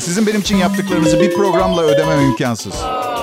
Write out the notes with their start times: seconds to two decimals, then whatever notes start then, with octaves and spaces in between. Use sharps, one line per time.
0.53 G3
0.74 A#6
0.91 D#4
1.06 C5
1.20 F4
1.35 B5
1.53 E5
1.72 G7
1.88 C#5
2.04 B5
2.21 E4